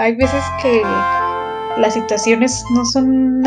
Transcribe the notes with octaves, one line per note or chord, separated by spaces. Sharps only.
E5 G5 G#5 C6 D6
A#5 C6 C#6
F4 C5 F5 G5
A4
C6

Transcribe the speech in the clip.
hay veces que las situaciones no son